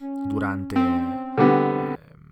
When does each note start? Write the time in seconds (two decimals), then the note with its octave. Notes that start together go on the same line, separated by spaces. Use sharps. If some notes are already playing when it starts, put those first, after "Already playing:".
Already playing: C#4
0.76 C4
1.38 D3 G3 B3